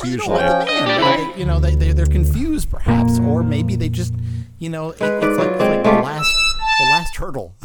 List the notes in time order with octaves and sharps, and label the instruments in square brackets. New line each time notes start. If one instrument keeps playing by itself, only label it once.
[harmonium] F3 F#3 G#3
F3 C#4 G5
[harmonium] D4 [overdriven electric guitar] D#5
[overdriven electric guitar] G4 D5
[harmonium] C#3 C4 D4 [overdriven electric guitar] E3 B5
[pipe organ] D2
[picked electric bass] F2 A#2 A#3
[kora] G#3 B4
G#2 B4 D5
F#3 F4
A#2 G#3 C4 D5
G#3 A3 F4 G4
[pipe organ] E6
A5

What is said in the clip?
Or they usually, don't want the man. They, I- they you know, they they they're confused perhaps, or maybe they just, you know, it, it's like it's like the last the last hurdle.